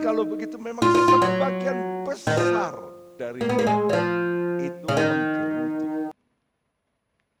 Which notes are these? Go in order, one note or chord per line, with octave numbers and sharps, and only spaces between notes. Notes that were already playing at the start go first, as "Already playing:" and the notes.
Already playing: D#4
F4
F4
F4
F#3
D#3
F3
A#3
B3
A#3
G#3
F#3
F3
C#3
D#3